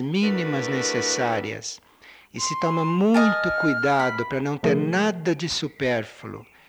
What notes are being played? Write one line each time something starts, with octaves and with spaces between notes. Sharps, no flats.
A3 D4 E4 F#4 A#4 B4
C6
D#5 G#5 A5 F6
B5
C3 F3 A3 G#4 A#4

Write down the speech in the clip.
mínimas necessárias e se toma muito cuidado para não ter nada de supérfluo,